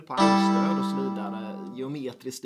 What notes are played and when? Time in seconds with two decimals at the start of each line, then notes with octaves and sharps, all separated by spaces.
0.18 G3 E4 A4